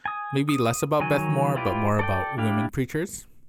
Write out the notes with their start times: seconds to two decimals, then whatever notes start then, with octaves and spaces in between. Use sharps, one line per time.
0.06 G#5 D#6
0.49 D#6
1.00 D#3 F#3 G#5
1.56 E4 F4 G4 B4 D5
1.99 A4 D5 G5
2.38 D4 E4 G4 F5